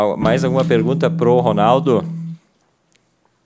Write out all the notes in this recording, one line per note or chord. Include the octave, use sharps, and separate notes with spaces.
E3 F#3 B3 D4